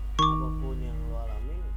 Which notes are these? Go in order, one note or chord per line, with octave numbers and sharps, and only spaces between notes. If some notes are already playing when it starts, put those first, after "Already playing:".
D#3 C#6 D6